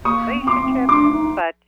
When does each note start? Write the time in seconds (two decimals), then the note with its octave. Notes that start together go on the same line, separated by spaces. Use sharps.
0.05 A#3 C#6 D#6
0.34 B3
0.41 C4
0.47 B3 C6 D6
0.61 C4
0.89 D4 C6 D6
1.10 D#4